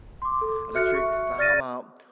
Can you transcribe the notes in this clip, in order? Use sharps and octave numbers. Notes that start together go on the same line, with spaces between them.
C6 D6
A4
F#4 E5 F6 F#6 C#7
E5 C#6
D5 F6 A6 A#6 D#7